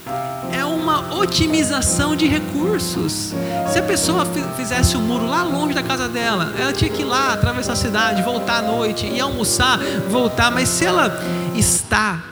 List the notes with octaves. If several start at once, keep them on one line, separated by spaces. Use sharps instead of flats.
C3 F5
F3 C4
C3
F3 C4
G2 D#5
F3 C4
G2
F3 C4
G#2
F3 A#3 C#4
F5
D#5
G#2 C#5
F3 A#3 C#4
C3
F3 C4
C3 C5
F3 C4
A#2
G#3 C4
A#2 G4
G#4
G#3 C4 A#4
C5
G2 D#5
G3 C4
G2 F5
F5
D#5
G3 C4 C5
D#5
F5
A#2 D#5
G3 C#4
A#2
G3 C#4
C3 D#5
F3 C4
C#5
C3 D#5
F3 C4